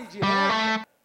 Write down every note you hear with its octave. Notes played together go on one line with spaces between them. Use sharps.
G3
A3